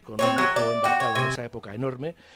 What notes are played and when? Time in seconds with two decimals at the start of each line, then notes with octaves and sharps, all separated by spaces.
0.19 C4 D#4 C#5
0.38 F#3
0.56 D5
0.84 F#4 G5
1.00 C#5
1.15 C3 G#5